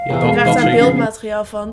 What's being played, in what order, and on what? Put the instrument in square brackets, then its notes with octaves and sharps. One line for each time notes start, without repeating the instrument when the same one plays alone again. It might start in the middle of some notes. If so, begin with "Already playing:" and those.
Already playing: [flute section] F5
[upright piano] E2
G#3
D#3
F3
C#3